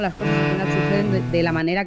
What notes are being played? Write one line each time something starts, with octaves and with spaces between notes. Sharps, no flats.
D3 E3
D3 E3
B2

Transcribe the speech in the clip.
las cosas al final suceden de, la manera